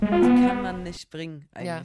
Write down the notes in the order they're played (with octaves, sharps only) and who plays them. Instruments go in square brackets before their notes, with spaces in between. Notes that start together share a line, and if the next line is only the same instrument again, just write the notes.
[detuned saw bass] G#3
F4
B3